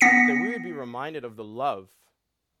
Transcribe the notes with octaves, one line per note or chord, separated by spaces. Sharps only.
B3 A#6 B6 C#7